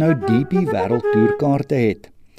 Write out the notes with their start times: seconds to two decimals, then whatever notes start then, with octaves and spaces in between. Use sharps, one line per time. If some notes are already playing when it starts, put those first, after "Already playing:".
0.05 E4
0.21 G4
0.29 F#4
0.54 G4
0.66 A4
0.78 A#4
0.90 A4
1.03 G#4